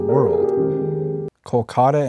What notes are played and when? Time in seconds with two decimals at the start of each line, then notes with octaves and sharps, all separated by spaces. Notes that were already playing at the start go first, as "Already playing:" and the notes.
Already playing: C#3 A#3 G4 G#4
0.09 A#4
0.25 G#4
0.42 G4
0.56 F2 D#3 G#3 C4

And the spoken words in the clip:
world. Kolkata